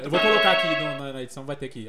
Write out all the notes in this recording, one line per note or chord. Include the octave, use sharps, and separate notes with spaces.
C#5 E5